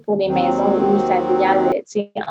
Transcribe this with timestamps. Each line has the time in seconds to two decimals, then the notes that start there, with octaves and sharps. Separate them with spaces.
0.24 D#2 D#3 F#3 C4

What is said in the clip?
pour les maisons unifamiliales, tu sais,